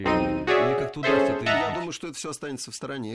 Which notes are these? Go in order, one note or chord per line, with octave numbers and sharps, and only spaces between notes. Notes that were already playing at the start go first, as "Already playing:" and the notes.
B1 C4 D#4 D#7
F#4 G#4 C#5 D5 E5
C#4 G#4 A4 C5 E5
D#5 E5 F#5 A5 A#5